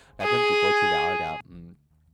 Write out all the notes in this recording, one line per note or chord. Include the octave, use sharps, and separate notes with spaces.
G#4